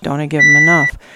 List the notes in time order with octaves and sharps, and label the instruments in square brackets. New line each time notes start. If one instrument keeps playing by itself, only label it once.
[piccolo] B6